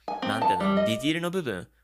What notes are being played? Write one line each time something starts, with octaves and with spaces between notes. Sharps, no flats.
G#5
C4
A5
G3
D#5